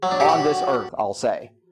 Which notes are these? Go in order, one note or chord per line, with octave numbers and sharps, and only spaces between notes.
F#3
D4
G4
F#4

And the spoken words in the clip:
on this earth, I'll say.